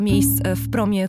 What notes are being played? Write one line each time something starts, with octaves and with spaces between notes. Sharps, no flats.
C#2 A2 G#3 C#4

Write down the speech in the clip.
miejsc w promie